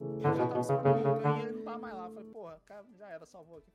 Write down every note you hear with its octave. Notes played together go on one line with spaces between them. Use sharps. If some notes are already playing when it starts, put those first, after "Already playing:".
Already playing: C#3 E3 A3 A4
D3 E3 G#3 C#4 E4 B4
B2
B2
C#3
C#3 A3 D4 A4
C#3
D3